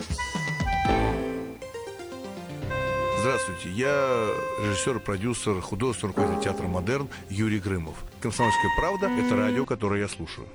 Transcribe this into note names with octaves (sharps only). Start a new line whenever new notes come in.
B5
G5
A1
C5
C5
G#3 A#3 C#4 G4 G#4
A#5
B3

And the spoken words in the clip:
Здравствуйте, я режиссер, продюсер, художественный руководитель театра «Модерн» Юрий Грымов. «Комсомольская правда»— это радио, которое я слушаю.